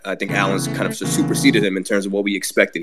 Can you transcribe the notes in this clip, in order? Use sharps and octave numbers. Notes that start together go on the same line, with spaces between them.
E2 C#3 E3 A3
G#3
A3
A3
E2 C#3 E3 A#3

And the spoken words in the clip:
I think Allen's kind of superseded him in terms of what we expected.